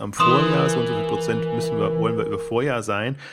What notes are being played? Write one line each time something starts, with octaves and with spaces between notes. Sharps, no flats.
E3 A#4 C6 D#6 E7